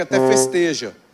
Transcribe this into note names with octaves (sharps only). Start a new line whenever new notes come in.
C3